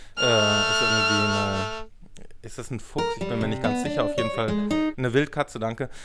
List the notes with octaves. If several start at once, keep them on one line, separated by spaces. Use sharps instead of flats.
A3 F6
A#4
G3
C3
B3
D4
C#5
G#3
D#4